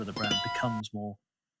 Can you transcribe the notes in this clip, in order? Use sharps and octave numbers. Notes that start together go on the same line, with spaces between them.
C6
F5
B5